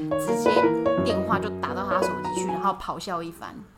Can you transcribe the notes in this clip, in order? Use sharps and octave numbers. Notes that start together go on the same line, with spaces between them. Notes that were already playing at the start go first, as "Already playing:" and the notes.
Already playing: D#3
C#5
A#3 A#4
B4
B4
E3 A#4
C#5
F#2
D#5
F#2
B3
C#5
F#3 B4
A#5
F#3
G#5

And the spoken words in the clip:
直接电话就打到他手机去，然后咆哮一番。